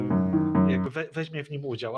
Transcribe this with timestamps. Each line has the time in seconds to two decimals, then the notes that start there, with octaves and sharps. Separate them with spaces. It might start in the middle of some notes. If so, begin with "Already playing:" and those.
Already playing: G#2
0.11 F#2
0.33 D#3
0.55 F#2